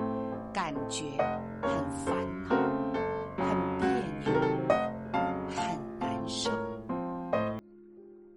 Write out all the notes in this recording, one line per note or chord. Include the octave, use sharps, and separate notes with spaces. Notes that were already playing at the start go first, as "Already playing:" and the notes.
Already playing: A2 A3 C4
A1
A2 A3 C4
F1 D#5 F#5
D#2 C#3 A#4 C#5
F#2 A4 C5
C#3 A3 C4 F#4 A#4
F#1 A4
F2 C#3 F#3
C#2 F#4
C3 D#3 F#3 A4
A#4
A4
F1 D#5 F#5
F2 C#3 F#3 F5 A5
A1 F5 A5
A2 A3 C4 F5 A5
A2 A#4 C#5
F3 C4
A2 C5 D#5